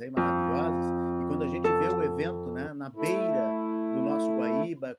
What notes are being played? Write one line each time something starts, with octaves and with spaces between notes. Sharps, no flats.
F2
A4
A3 E4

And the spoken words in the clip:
aí maravilhosas, e quando a gente vê o evento né, na beira do nosso Guaíba,